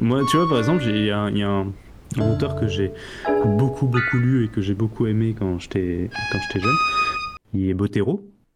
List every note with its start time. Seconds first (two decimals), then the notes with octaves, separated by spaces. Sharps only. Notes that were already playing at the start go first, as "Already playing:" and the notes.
0.21 C#6
0.53 D4
2.20 F2 C#3 D4 A4 E5
3.25 D4 G#4 B4 E5 G#5
3.94 D#6 F6 F#6 A6 B6 C#7
6.12 G#5
6.63 D#6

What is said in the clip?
Moi, tu vois, par exemple, il y a, y a un, un auteur que j'ai beaucoup beaucoup lu et que j'ai beaucoup aimé quand j'étais quand j'étais jeune. Il est Botero